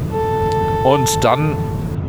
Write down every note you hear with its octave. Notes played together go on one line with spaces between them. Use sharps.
A4